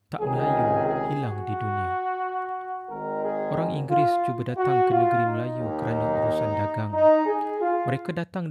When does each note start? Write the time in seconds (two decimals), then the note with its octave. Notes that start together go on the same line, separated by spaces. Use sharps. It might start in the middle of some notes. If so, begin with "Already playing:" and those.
0.19 C#2 C3 D#3 G#4
0.87 G#4
1.21 F#4
2.89 G#1 G#2 D#3 A#4
3.23 G#4
3.89 F4
4.58 F#4
4.91 F4
5.25 D#4
5.58 D#2 D#3
6.92 D#4
7.26 G#4
7.60 F4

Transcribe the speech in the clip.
tak Melayu hilang di dunia. Orang Inggeris cuba datang ke negeri Melayu kerana urusan dagang. Mereka datang